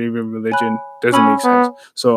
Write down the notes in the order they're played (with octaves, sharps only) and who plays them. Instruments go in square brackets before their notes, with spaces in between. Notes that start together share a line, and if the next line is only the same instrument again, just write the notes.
[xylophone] C#5 G#5 B5 F#6
[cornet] C#4 [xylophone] C#5 G#5 B5 E6
[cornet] B3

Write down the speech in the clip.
of your religion doesn't make sense. So